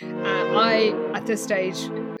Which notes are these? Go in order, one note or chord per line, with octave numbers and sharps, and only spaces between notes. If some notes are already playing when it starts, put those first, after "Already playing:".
Already playing: D#3 F#3 A#3
C5
E3 A3 C4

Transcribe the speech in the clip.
Uh, I, at this stage,